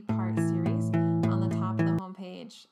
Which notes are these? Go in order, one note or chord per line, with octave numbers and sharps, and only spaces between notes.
A2
E3
A2
E3
A2
A2
E3